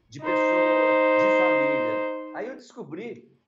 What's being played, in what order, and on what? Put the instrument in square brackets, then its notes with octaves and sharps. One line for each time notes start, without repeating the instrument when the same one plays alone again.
[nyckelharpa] D#4 C5